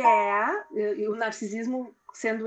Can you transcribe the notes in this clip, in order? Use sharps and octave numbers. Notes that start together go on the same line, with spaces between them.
D#5 A#5 C6 C#6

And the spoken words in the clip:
é eh, o narcisismo sendo